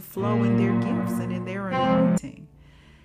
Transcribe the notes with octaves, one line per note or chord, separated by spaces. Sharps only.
A#2 F#3 A#3
C3 F3 G#3 C4